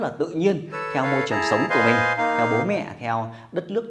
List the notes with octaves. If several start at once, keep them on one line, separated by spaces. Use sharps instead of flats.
A4 B4 C#5 E6
A4 B4 C#5 F5
E4 G#4 A5 A#5
B4 C5 D#5 F5 G#5 C6
A#3 D#4 F5